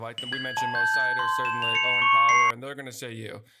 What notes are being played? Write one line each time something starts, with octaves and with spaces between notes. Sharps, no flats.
F#7
G#6
A5
G6
G6
C6
E7
F7
C#7
C#6
C7